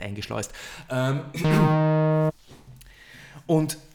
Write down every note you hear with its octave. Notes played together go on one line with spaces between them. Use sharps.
D#3